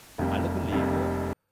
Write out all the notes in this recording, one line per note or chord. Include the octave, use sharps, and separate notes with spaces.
F1 F2 C3 G3 A#3
F1 F2 C3 G3 A#3